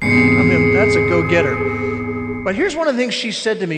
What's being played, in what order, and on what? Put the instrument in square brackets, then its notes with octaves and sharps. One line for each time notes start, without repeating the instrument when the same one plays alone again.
[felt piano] E2 G#2 C3 [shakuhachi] G#4 [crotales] C7 C#7